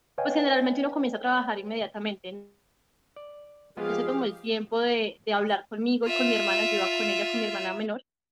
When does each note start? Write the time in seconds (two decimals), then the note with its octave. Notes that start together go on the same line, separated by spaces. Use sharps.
0.18 B4 C#5 D#5 F5 G5 G#5
3.16 D5
3.77 F3 G#3 B3 F4 G4 G#4 F5
6.05 F4 E5